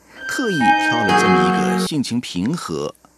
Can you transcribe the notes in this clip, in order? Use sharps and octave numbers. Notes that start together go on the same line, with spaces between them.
G6
D#4 G#5
F#3 A#3 F#4 G#4